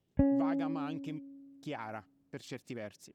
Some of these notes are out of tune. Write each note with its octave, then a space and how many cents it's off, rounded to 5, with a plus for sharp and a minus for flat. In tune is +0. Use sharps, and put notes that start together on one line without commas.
C#4 -5